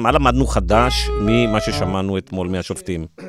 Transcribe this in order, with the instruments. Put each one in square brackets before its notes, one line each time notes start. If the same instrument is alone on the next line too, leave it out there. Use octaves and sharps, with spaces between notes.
[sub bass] A#1
[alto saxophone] G#4
[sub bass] D#1 [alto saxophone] E5
[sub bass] F2 [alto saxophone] D3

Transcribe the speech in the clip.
מה למדנו חדש ממה ששמענו אתמול מהשופטים?